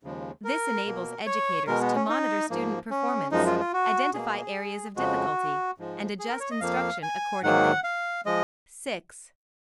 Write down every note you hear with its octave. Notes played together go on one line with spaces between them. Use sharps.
D#2 C#3 F3 G#3
A#4
B2 A#3
C#5
B2 G#3 A#4
B3
C#4
D#4
G#2 F3 A#3
C#4
F#2 F3 G#3 D#4
F4
F4
F#4
B2 A#3 G#4
F2 C#3 F3 G#3 F#4
G#2 F3 G#3
G#4
A#4
C#5
D#5
F2 F3 A#3 F5
G#5
G#2 D#3 F#3 A#3 F#5
F5
F3 G#3 D#5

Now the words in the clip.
This enables educators to monitor student performance, identify areas of difficulty, and adjust instruction accordingly. 6.